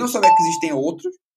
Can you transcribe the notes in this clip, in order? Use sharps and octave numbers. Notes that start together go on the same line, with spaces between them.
A5